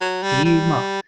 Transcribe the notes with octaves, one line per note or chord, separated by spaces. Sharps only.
F#3
G3
G3